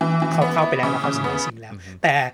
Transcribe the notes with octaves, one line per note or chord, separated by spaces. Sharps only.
E3
E3
B3
E4
C#3
C#3
B3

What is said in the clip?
เออเขาเข้าไปแล้วแล้วเขาได้ชิงแล้ว แต่